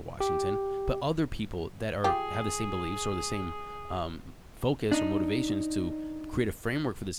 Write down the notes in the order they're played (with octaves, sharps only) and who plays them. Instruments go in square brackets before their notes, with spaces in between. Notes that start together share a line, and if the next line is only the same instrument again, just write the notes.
[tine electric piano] G4
[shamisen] F4 G4 [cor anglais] G#4
[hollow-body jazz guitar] D4 D#4